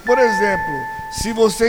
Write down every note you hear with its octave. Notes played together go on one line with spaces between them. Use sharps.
A5 A6